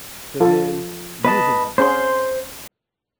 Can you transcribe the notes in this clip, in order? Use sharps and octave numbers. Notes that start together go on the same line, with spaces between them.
F3 F4 A4
B3 B4 D#5 A5
C4 C#4 G#4 C5 C6